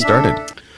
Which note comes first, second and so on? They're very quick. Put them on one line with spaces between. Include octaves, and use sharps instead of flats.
E5 D4 A4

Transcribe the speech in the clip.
started?